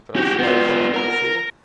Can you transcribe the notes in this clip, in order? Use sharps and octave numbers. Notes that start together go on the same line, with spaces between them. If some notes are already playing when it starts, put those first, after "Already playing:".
F#4 G4
B3 F4
A#4 A#5